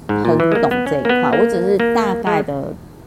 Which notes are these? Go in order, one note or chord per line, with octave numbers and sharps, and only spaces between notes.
G#2
A#2
E3
G#3
A#3
B3
C#4
A#3
B3
A#3
A#3
G#3